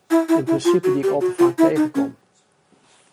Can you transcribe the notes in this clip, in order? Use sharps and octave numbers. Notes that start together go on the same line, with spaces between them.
E4
E4
E4
F4
F#4
G4
F#4
F4
E4
D#4
C#4